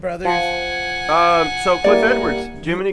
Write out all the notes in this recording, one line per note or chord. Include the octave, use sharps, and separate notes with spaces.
F3 F#5 G#5
G3 A#3 E4 D5